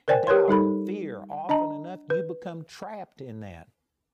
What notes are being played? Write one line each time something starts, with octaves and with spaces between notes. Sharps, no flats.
A#4 C5 D5 G5 G#5
G4 A#4 B4 C#5 C6
G3 D#4 A4 B5
D4 D#5 A5 A#5
B4